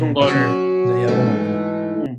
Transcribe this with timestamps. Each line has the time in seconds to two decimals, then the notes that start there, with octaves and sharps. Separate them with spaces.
0.21 F#3 C#4 F#4
1.08 G#2 E3 A3 D#4